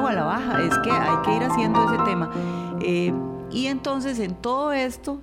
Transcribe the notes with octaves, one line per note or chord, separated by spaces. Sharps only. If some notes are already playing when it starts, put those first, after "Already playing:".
Already playing: A3 E6 G6
A3
C3 E6 G6
E6 G6
E3 C6 E6
A#5 D6
E3 G5 A#5
A5 C6
E3
A#5 D6
F6
A#3 C6 E6
F3
F3
C3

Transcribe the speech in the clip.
o a la baja. Es que hay que ir haciendo ese tema. Eh, y entonces en todo esto